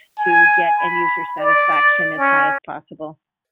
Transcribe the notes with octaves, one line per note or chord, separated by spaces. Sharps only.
G#5
B5
D5
C#4